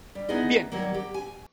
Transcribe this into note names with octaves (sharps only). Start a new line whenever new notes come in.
G3
B3 D#4 E4 G#4 D#5
D#2
D#3 F#3 G3 A#3
G4
G#5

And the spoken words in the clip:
Bien,